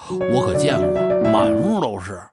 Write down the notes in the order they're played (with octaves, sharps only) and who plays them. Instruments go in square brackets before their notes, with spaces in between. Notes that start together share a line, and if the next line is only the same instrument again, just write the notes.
[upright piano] F#3
C#5
F#3
D3 D5
E5
F#3
D5
F#3 E5
D5
A2 E5
A2 D5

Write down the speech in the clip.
我可见过，满屋都是。